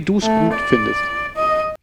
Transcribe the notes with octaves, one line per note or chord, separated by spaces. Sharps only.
A3
D5
D#5